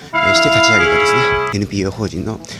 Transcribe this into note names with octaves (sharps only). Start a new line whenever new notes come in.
E4 F5
C#4 E4 G#4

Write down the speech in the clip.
えー、して立ち上げたですね NPO 法人の